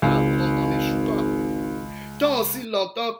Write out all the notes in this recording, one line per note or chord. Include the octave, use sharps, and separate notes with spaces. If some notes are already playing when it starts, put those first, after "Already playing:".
G#1 C#2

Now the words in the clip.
à apprendre, on n'échoue pas. Tant aussi longtemps